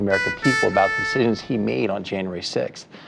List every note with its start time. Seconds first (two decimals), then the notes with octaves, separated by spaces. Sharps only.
0.11 B4
0.43 A4
0.74 A4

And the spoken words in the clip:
American people about the decisions he made on January 6th.